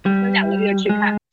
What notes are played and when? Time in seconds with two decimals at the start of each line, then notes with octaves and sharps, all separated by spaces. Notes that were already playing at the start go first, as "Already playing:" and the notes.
0.06 G3
0.89 G#3